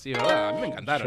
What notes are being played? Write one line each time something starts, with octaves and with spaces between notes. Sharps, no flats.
D#4 G#4 A#4 D#5